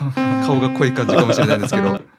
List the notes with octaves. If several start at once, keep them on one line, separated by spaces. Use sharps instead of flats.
C4
G3